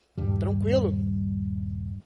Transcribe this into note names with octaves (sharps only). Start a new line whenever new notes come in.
D#1 G2 G3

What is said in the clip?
tranquilo.